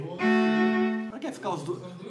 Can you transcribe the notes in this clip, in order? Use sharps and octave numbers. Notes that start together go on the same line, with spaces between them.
A3 F#4